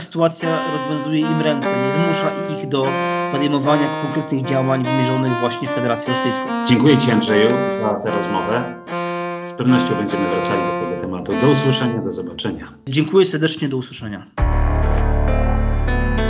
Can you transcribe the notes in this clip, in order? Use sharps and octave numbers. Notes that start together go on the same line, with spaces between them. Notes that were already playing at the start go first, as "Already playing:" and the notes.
C4
A#3
G3
F3
D#3
F3
D#4
F4
D4
C4
A#3
A#3
G3
F3
F3
F3
F3
A3